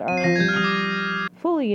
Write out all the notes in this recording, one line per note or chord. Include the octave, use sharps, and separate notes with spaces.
C4 D#7
C7
F3 A#6
G#6
G3 G6
F6
G3 D#6
D6